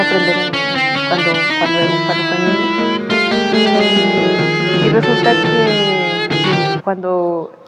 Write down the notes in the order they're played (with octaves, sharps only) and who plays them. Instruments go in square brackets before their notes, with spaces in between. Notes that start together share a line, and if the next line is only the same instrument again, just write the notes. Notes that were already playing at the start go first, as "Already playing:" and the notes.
Already playing: [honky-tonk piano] D3 E3 [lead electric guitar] D4
[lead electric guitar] C#4
C4
C#4
D4
D4
D#4
E4
[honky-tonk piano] D#3 F3
F#3 G#3
G#3 A#3
[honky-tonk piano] G3 A3 [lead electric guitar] F4
[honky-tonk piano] G#3 A#3 [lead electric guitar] G4
[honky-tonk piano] G3 A3 [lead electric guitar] G#4
[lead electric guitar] G4
[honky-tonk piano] F#3 G#3
[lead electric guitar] G#4
[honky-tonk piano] F3 G3
E3 F#3
D#3 F3
F3
F#3
D#3 F3
D3 E3
[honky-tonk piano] F#3 [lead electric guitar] A4
[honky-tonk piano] F3
[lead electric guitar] A4
[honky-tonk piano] E3
[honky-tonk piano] D#3 F3 [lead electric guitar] A4
[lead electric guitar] G#4
[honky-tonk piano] D3 E3 [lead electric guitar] G#4
[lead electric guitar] F#4
[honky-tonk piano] D#3 F3 [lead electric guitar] G4